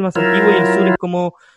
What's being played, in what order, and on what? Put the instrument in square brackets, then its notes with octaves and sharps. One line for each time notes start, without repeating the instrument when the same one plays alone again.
[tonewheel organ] F#3 E4 F4 [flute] A#4